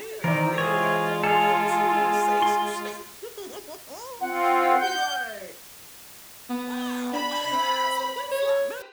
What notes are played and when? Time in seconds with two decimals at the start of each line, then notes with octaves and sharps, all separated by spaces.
0.24 C3 D#3 E3 A#4 D5
0.58 G#3 F4 G#4 C#5
1.24 G#4 A4 F5
2.42 C6
4.21 C4 F4 F#5
4.80 G6
6.50 B3
7.13 D4 B5
7.52 C4
8.32 C#5